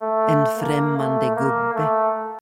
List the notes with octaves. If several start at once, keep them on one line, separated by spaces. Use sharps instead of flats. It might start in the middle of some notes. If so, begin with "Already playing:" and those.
Already playing: A3
A#3
A3
A#3
A3